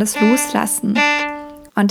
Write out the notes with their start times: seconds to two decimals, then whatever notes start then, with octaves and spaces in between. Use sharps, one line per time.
0.14 D4
0.95 D4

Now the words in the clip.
das loslassen. Und